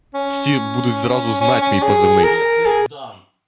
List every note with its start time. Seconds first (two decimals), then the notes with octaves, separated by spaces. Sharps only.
0.14 C#4
1.41 C#4
1.62 C#4
1.82 G#4
2.24 A#4
2.66 G#4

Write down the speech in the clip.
Всі будуть зразу знати мій позивний. Ні, це як Дан.